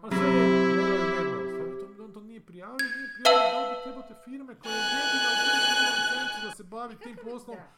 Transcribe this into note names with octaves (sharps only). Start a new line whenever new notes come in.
C3 F#3 C4 E4 G4
G#6
B4 E5 F5 A5 E6 F#7
G#5 F#6